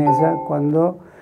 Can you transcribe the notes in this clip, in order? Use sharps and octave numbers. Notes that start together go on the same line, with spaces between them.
D4 G4 C5 A5
G5